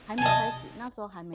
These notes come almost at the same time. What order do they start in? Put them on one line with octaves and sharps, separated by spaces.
G#5 A5 D#5